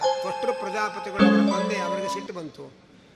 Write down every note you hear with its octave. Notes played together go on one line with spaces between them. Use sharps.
C5 G#5 A5
F#3 G#3 C#4 A4 C5 C#5
D5 B5